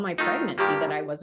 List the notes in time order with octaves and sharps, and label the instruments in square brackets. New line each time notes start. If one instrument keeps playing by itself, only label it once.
[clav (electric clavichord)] D#3 A3 D#4 [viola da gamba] F4
[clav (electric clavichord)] G2 D#3 G3 A#3 [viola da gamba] G4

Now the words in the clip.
my pregnancy that I was